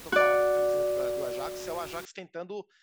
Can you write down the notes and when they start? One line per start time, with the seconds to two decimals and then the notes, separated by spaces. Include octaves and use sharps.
0.12 F#4 D5